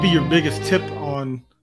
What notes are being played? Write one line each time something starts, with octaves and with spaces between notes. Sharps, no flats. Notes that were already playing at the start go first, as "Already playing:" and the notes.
Already playing: D#2 D3 F3 F4
G#1 G#2 D#3 G4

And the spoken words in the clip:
be your biggest tip on